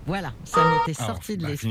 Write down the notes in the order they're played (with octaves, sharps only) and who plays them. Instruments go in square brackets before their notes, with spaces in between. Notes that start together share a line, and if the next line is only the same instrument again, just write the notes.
[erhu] A#4 [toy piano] B4 D6 D#6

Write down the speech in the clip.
Voilà, ça m'était Alors, sorti de bah, l'esprit.